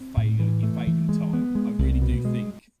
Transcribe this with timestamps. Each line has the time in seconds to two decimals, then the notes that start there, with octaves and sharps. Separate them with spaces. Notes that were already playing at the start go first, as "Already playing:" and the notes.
Already playing: C4
0.17 A2
0.39 E3
0.63 A3
0.87 E3
1.09 G#3
1.33 B3
1.55 G#3
1.79 C2
2.02 B2
2.25 G#3